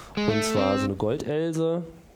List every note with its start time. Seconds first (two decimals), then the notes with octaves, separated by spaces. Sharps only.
0.17 G#3
0.29 A3
0.57 C4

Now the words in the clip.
Und zwar so eine Goldelse,